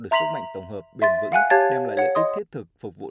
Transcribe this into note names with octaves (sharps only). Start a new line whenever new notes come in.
E5 A#5 C6 B6 F7 F#7
E5 C6 A6
F5 F#5 G#5 F#6
G4 C#5 F5 A5 G#6 A6
C#5 F#5
D#5 C6 D#6